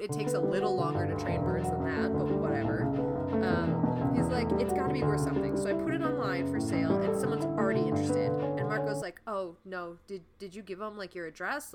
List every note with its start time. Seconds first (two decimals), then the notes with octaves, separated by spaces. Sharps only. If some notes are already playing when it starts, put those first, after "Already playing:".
0.09 D3
0.26 B3
0.43 G3
0.61 F#4
0.78 D3
0.95 G2
1.12 D2
1.29 E1
1.46 F#3
1.63 F#4
1.80 F#2
1.96 A3
2.14 D2
2.30 G3
2.47 A2
2.64 B1
2.81 C#3
2.98 B3
3.15 F#2
3.33 A3
3.50 E2
3.67 E1
3.83 B2
4.01 C#2
4.17 E2
4.35 A3
4.51 G3
4.69 F#4
4.86 D3
5.02 D2
5.20 C#3
5.36 G3
5.53 G3
5.71 E4
5.87 C#3
6.05 B3
6.22 C#3
6.39 F#2
6.55 A2
6.73 A1
6.90 G3
7.07 A4
7.23 D3
7.40 E4
7.58 A3
7.75 D3
7.92 G2
8.09 B3
8.25 D3
8.42 C#4
8.60 D3
8.77 C#4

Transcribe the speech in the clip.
It takes a little longer to train birds than that, but whatever." Um, he's like, it's got to be worth something. So I put it online for sale, and someone's already interested. And Marco's like, oh no, did did you give him like your address?